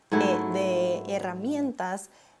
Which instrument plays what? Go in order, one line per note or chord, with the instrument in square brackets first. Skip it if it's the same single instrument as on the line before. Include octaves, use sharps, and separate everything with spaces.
[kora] G#2 F#3 A3 E4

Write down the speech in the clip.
eh, de herramientas,